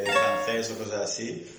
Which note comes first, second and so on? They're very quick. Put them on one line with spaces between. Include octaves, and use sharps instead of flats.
A#5 F5 A5 C#5